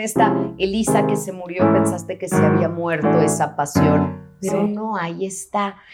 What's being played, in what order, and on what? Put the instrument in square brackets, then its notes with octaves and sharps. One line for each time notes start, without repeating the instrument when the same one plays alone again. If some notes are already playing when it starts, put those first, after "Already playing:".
[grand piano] C3 F3 G#3 C#4 E4
C3 D#3 G#3 C4
G#2 E3 A3 C#4 E4
G#2 D#3 F#3
A2 E3 A3 D4 F#4
F#2 D3 F#3 B3
E3 G#3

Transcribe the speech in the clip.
esta Elisa que se murió, pensaste que se había muerto esa pasión, pero no, ahí está.